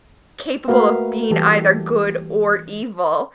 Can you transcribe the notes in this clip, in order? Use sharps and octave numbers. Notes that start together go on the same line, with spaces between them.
A3 A#3 F#4 A#4 B4 F5
E3 G3 G4 A4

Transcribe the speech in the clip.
capable of being either good or evil.